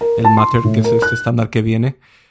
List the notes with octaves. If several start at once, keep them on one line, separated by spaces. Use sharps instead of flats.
A#4
A5
C6
A2
A#4
F#6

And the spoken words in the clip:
el Matter, que es este estándar que viene,